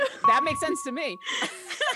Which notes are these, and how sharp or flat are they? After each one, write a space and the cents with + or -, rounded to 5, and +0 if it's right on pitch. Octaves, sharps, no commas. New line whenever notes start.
C#6 +15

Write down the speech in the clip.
that makes sense to me.